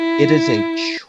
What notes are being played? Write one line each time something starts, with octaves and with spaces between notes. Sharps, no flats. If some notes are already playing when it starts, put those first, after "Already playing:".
Already playing: E4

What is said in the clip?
it is a choice